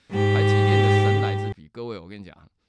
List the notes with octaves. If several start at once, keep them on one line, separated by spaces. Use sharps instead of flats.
G#2 G4